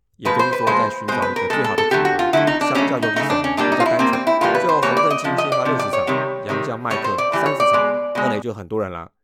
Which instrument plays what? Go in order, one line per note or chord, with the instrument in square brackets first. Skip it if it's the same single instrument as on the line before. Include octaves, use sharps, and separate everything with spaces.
[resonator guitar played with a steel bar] A#2 F3 G#3 B4
C5
B4
A#2 F3 G#3 C5
B2 G#3 C5
B4
A#4
B2 G#3 A4
A4
A4
D3 F#3 A3 G4
F#4
F4
D3 F#3 A3 E4
D#4
D4
C#3 F#3 A3 C#4
D#4
C#3 F#3 A3 D#4
D4
C#4
A#2 G3 A#3 D4
D#4
F4
E4
A#2 G3 A#3 C4
C4
E4
A2 E3 G3 A#3 F4
B4
C5
A2 E3 G3 A#3 C#5
D5
D#5
C3 F3
D#5
D5
C3 F3
D5
C#5
C3 D#3 G3
C3 D#3 G3
A2 E3 G3 C#5
C5
D5
A2 E3 G3
C#5
D5
B2 G#3
B2 G#3